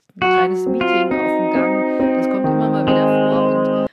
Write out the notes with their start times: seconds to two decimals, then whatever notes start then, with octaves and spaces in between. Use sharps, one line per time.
0.22 F#3 F#4
0.66 C4
0.81 F4
1.11 C4 D#4
1.55 C4
2.00 C4
2.44 D#3
2.88 G#3 C4
3.33 C4